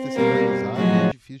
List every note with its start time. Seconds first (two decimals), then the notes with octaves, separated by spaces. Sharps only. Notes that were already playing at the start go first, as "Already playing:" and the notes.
Already playing: C4
0.16 B2 G3 A#3
0.75 A2 F3 F#3 G#3 F#4